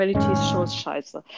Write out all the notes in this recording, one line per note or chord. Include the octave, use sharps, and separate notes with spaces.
F#2 A2 D#3 G#3 C#4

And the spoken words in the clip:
Reality-Shows scheiße.